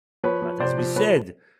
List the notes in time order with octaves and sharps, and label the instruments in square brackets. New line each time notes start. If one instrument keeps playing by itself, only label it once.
[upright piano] F3 B4 C#5
F3
C3 C5 D5
F3
F3 B4 C#5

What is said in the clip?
But as we said,